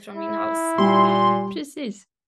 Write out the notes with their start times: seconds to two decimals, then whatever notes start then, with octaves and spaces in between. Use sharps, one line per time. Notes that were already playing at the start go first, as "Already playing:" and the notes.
0.16 E4
0.78 A#2 G3 C6